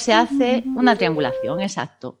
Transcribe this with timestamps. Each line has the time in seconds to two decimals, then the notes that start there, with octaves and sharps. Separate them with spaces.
0.11 E4
0.29 C#4
0.47 A#3
0.64 C4
0.81 G#4
0.98 A#4
1.15 C5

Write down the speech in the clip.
se hace una triangulación, exacto,